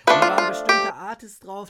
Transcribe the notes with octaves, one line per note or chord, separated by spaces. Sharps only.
F3 A3 D4 B4
F4
F4
G4